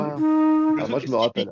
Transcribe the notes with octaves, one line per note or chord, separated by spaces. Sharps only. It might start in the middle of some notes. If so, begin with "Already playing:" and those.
D#4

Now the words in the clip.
mauvais. Ah, ah, moi, je ce me qui rappelle.